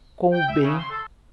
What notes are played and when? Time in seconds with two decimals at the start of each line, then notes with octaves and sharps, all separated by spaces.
0.32 G5
0.49 E5
0.63 C#3
0.77 C6
0.90 A4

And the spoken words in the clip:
com o bem,